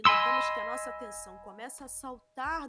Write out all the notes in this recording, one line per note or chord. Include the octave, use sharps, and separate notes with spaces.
D#5 G#5 B5 C6 E6